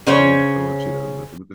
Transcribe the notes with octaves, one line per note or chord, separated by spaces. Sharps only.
C#3 C#4 C5 C#5